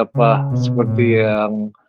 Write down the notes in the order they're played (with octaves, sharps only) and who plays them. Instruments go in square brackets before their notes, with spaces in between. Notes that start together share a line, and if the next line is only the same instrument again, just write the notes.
[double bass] C#3
B2
A2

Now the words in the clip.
apa? Seperti yang